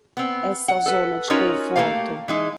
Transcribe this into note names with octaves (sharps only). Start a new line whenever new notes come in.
B3 C4
F#5
A4 B4
C#4 D#4 F4 F#4 A#4 C#5
A3 A#3 C#4 F4 G4 F5
E3 G#3 D#4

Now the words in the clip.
essa zona de conforto.